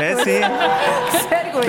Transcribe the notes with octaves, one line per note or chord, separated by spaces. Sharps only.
F#4
B4
F5
F#4 F#5
B4 G5
F#4 A5
B5
B4 A#5
F#4